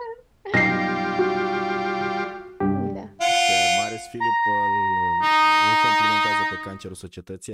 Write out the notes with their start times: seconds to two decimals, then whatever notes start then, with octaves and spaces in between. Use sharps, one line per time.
0.54 F#2 B2 G3 D#4 F4 G4 A#6 C7
1.19 F#4
2.60 C2 G2 G4
3.21 F4 F#5
4.20 A#5
5.22 D#4